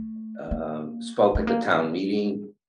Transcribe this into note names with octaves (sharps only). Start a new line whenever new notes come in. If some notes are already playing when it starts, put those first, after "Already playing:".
Already playing: A3
A#3
A3
A#3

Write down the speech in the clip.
um, spoke at the town meeting.